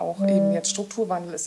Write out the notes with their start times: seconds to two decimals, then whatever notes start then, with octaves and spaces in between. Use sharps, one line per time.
0.18 G3